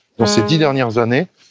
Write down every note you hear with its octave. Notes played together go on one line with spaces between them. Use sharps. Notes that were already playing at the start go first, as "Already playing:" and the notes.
G#3